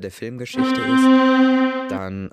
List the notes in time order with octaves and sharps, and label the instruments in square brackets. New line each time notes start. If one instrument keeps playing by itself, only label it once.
[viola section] C4